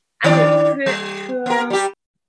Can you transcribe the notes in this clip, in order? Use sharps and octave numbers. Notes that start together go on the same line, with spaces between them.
D#3 D4 D5
G3
B3 A#4
G3 G4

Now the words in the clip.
Also für, für